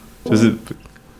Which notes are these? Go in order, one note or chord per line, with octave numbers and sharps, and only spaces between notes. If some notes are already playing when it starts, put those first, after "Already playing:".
G#3 B3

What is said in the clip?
就是